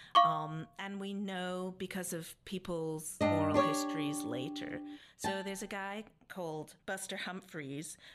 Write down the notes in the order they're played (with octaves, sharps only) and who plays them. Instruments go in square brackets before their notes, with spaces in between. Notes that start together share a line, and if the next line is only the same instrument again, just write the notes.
[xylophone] F5 C#6 D6
[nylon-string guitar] G2 D4 D#5
D4 G4 C#5
G5 A5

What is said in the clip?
um, and we know know because of people's oral histories later. So there's a guy called Buster Humphreys